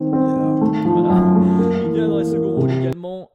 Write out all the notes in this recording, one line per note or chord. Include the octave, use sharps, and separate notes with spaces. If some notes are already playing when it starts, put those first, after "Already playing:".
Already playing: D#3 C4
C4
D#3
A3
F3
F#2
A3
A#3
E3
A#3
A#3
C3